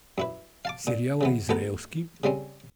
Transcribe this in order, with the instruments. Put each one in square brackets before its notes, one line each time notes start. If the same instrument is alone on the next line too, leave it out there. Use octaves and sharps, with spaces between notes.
[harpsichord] F#2 E4 B4
F5 A5 D6
A#2
C#3 E3 B3
D2 B3 A4 A#5
C#3 G3 C4 C#4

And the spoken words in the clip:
Сериал е израелски